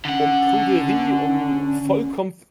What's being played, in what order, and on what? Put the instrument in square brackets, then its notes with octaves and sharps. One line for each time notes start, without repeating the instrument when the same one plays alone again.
[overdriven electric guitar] D3 F#5 [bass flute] C#4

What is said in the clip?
um Prüderie, um vollkommen